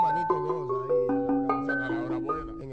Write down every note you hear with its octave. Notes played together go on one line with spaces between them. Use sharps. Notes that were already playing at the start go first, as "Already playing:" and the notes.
Already playing: A5
C#5
F#4
F#4
G4
B4
C#4
C#4
A4 G5
C#5
E4
E4
A4